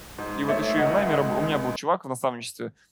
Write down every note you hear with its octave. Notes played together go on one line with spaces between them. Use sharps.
G#2
A3 C#5 E5
C#2 D#5 F#5
G#3
C#2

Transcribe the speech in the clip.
И вот еще и в найме, у меня был чувак в наставничестве,